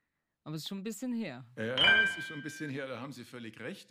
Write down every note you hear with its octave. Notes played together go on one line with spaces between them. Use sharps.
G6 D7 F#7 G7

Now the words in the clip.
Aber es ist schon ein bisschen her. Ja, es ist schon ein bisschen her, da haben Sie völlig recht.